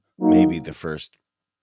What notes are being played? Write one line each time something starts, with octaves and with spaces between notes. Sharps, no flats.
F#3 A#3 D#4